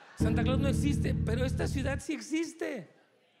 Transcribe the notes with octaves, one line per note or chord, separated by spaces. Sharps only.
D#1 F2 D#3 A3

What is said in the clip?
Santa Claus no existe, pero esta ciudad sí existe.